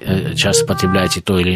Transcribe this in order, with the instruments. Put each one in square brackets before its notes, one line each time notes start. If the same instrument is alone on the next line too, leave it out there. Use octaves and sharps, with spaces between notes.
[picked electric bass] B2 D#3 E3
[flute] A#4
G4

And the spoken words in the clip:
э, часто потребляете то или